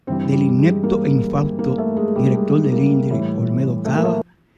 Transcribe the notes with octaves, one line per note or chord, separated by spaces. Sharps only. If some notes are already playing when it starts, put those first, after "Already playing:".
G2 E3 G3 C4
G3
G3
G#3
A#3
A#3
A3
G#3
G3
G#3
A#3
A2 E3 G3
A3
A#3
A3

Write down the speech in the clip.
del inepto e infausto director del INDRI, Olmedo Cava,